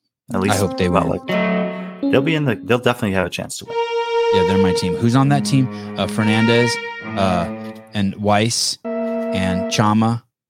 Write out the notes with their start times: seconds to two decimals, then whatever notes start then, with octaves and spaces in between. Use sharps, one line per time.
0.30 A#3
0.44 C4
1.29 F#3 A3 D#5
2.03 C#4
3.71 A#4
5.23 G#2
6.19 A#4
7.01 A2
8.85 A#3 E5